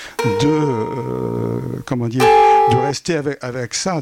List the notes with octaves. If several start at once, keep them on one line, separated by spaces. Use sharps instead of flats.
A#4
G4 A4 G#5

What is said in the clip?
de, euh, comment dire, de rester avec, ça.